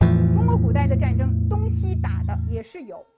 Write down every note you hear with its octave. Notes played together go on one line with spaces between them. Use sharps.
E2 A2 E3 F3